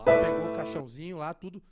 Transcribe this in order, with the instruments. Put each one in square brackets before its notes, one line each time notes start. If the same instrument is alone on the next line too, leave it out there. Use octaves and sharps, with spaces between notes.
[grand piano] A2 A3 E4 D5 [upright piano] B4 E5